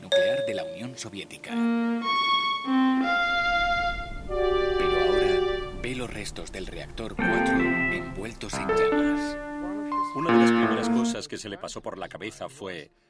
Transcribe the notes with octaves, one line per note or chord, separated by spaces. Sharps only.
C#5
A#3
C#6
C4
F5
F#4 G4 D5
C3 F3 A#3 C4 A4 G5
E5
C2
A4
D4
C6
A#2
A2
A#3